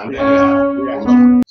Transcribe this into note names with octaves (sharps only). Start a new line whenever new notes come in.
C#4
B3